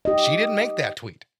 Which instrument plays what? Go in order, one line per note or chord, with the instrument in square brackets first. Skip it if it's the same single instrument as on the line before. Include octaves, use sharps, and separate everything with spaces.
[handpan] G4 D#5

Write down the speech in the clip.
She didn't make that tweet.